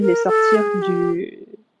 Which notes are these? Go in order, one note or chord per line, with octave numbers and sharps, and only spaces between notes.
A#4
A4
G#4
G4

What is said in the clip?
de les sortir du,